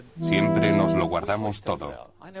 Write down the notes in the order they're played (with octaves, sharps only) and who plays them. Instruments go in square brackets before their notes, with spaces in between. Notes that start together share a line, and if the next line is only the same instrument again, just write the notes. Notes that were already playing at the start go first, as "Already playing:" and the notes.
[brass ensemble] E3 G3 B3 E4